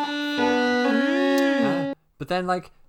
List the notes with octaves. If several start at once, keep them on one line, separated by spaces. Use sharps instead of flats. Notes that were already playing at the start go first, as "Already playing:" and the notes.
Already playing: D4
B3
C#4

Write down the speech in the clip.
for them. Mm. Ah, but then like